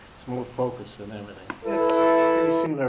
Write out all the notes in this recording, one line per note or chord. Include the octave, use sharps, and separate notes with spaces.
E4 A4 B4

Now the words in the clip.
It's more focused and everything. It's maybe similar